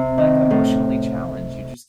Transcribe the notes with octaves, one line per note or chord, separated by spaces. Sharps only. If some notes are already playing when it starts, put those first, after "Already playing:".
Already playing: C3
D#3
A2